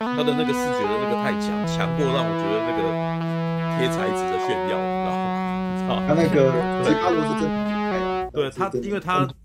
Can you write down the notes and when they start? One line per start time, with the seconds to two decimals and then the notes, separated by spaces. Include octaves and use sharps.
0.01 A3
0.06 B3
0.84 G#3
1.64 E3
3.21 E3
3.98 F#3
6.34 E3
6.61 F#3
6.87 A3
7.08 B3
7.13 A3
7.39 G#3
7.65 G#3
7.91 F#3